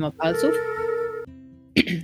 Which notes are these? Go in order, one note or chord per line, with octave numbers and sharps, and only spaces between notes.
A4 A#4